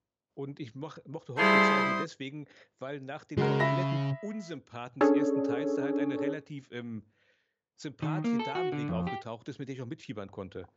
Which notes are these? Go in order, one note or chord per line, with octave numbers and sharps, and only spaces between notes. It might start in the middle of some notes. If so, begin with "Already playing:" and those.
G3 A3 E4 F4 G#4 C5 C6 D#6
C#3 G#3 F#4 A#4
E5 B5 A#6
C#4 D4 G#4 A4 C#5
D#3
A#3
A4
F#4
D3
F2
G4